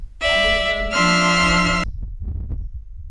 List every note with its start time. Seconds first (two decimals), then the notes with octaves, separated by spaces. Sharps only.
0.21 D5 E5
0.93 F3 D4 E5 C6 F6